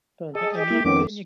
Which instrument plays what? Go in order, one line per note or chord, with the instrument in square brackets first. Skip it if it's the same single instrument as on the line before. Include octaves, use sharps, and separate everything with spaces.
[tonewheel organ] G#4 D#5 [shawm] A4
[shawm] G4
[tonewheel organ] A#3 E4
[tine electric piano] F2 D#3 B3 [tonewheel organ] C#4 [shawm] D6